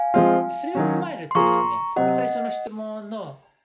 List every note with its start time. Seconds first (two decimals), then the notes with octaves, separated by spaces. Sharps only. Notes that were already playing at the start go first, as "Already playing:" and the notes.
Already playing: F5 G#5
0.14 F3 G#3 C4 F4
0.75 D#3 F#3 C#4
1.31 C6
1.35 F3 A#3 F4 G#4 A#5 C#6
1.96 C3 F#3 C4 F#4 D#5 F#5